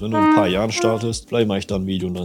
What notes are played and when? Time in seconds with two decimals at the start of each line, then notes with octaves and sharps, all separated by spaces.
0.13 D#4
0.77 F4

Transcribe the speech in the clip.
Wenn du in ein paar Jahren startest, vielleicht mache ich da ein Video und dann